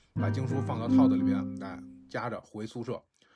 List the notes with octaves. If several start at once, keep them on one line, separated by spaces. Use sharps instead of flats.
G#2 D#3 G3 A#3 D#4
G#2 D#3 G3 A#3 D#4
G#2 G3 C4
G#2 G3 C4